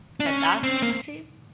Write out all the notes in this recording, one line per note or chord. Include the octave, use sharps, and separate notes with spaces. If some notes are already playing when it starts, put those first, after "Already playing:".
D4
C#4
C4
A#3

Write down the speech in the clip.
κατάθλιψη,